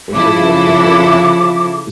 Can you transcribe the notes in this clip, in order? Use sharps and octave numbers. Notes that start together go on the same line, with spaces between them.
C#3 F3 E4 A4 D6